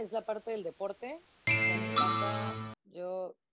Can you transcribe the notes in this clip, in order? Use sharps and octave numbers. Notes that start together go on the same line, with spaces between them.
A2 C7 D7 E7
D6 E6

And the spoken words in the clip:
es la parte del deporte. O sea, me encanta, yo